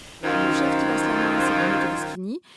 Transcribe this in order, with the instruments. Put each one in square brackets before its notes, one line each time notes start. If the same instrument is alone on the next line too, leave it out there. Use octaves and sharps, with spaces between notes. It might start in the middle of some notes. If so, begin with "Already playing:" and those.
[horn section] F#2 D#3 F3 F4